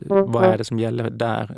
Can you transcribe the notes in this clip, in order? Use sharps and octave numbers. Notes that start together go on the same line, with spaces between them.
G3
F#3